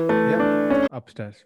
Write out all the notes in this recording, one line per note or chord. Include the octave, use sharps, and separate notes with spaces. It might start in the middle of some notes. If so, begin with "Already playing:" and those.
Already playing: E3
A3
D4
C#4